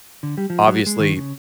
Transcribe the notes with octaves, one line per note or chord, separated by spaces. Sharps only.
D3
G3
F3
F#3
G#3
D#3
C#3